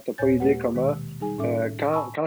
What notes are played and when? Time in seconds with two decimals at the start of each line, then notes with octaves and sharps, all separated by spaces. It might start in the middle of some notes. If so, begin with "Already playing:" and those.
0.18 D#2 A#2 C#5 G#5 G6 A6
0.40 G#3 A#3 G4 B4 F#5
0.74 B2 D#3 G#3
1.20 G3 D#4 G#4 G#5
1.38 A2 C#4 A4 E5 D6
1.93 G#5 A5 B5 C#6 E6